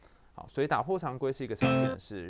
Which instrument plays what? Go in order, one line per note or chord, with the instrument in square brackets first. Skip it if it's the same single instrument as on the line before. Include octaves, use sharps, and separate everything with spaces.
[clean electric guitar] C3 A3 E5 [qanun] C4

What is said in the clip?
好，所以打破常规是一个常见的事。